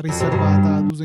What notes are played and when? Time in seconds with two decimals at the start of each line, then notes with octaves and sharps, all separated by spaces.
0.09 F2
0.20 C3
0.32 G2